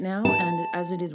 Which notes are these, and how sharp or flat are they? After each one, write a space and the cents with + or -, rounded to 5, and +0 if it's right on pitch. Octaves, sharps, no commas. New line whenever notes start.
A5 +5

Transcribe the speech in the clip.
now, and as it is